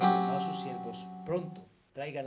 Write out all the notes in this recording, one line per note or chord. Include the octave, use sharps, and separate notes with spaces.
F#3 C4 C#4 G4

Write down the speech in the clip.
ordenó a sus siervos, pronto, traigan